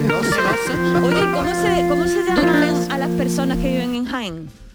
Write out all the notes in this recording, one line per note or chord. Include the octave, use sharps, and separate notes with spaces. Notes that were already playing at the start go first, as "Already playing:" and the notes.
Already playing: D3 A#3
A#4
A#4
D5
C5
G4
A#4
F3 C4 C5
A#4
G4
F4
F4
D4
F3 A#3 F4
D4